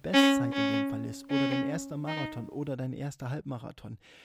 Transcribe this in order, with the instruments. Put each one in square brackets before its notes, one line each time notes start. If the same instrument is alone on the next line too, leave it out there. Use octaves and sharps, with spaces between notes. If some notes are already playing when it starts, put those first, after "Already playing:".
[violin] C#4
C#4
C#4
D#4